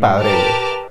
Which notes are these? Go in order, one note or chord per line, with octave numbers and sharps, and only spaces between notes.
G4 A#4 B4 A5 D6 F6